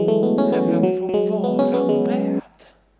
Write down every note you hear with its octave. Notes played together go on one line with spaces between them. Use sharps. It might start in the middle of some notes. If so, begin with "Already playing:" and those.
Already playing: E3 F#3 G#3
A3
B3
C#4
B3
E3
F#3
F#3
G#3
B3
C#4
B3
G#3